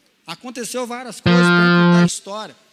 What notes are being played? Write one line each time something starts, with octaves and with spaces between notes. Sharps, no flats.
F3